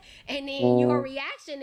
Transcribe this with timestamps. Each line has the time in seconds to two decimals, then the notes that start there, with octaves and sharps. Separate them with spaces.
0.61 B2